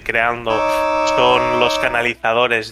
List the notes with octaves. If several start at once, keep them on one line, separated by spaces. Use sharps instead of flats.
D#4 C#5 D6 E6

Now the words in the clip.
creando son los canalizadores